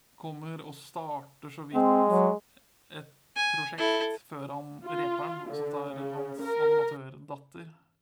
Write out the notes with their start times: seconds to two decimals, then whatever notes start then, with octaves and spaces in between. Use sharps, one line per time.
1.75 G#3 C4
2.09 F#3
3.36 G#5
3.78 E4 A4
4.85 F4
5.50 D3
5.90 C#3
6.42 A#4